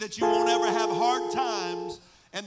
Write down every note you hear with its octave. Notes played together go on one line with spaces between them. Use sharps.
F4 G#4 A4 F5 G#5 A5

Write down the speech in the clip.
that you won't ever have hard times and